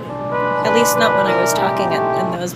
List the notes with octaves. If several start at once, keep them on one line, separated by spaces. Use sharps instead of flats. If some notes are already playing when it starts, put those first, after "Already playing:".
Already playing: G#3
D4
G#3 B4
D4
B4
G#3
B4
D4
E3 A#4
D#4
G4
C4
G4
A3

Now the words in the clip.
At least not when I was talking at, in those